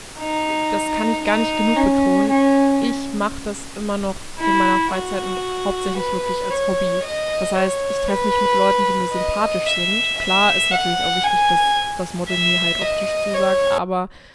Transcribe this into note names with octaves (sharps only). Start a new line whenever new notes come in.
D#4
D#4
C#4
C#4
E4
F#4
B4
C#5
D#5
C#5
B4
D#5
E5
E5
F#5
G#5
E5
D#5
C#5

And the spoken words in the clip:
äh, das kann ich gar nicht genug betonen. Ich mache das immer noch in meiner Freizeit und hauptsächlich wirklich als Hobby. Das heißt, ich treffe mich mit Leuten, die mir sympathisch sind. Klar ist natürlich auch wichtig, dass das Model mir halt optisch zusagt, aber